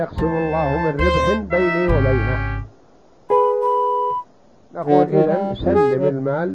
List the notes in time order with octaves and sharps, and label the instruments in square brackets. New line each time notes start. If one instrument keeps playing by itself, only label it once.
[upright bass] D2 [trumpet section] C5 A5
[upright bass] D2 [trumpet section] C5
[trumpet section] D#4 E5
[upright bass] G#1 C#3 [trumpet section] C#4 G4
[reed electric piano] G#4 B4 [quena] B5
[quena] B5
[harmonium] D3
D#3
G3
F2
G#4
F#3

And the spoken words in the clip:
يقسم الله من ربح بيني وبينه. نقول إذا سلم المال